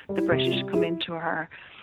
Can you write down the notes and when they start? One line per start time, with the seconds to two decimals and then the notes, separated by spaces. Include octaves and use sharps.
0.09 G3
0.17 E4
0.31 C3
0.45 F4
0.52 G3
0.74 E4 G#4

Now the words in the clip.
the British come into her